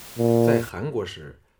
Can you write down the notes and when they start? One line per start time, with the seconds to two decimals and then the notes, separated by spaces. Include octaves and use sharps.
0.18 A#2